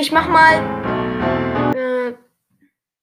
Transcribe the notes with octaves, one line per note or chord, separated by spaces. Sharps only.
E1 E2 D3 F3
A2 E3 G#3 C4
B1 B2 A3
E2 B2 A3 C4 E4
B2 B3 D4 G#4